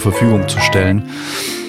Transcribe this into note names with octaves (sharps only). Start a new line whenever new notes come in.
G#2 A4 B4 C#5
D#5 F#5 G#5 B5 B6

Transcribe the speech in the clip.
Verfügung zu stellen.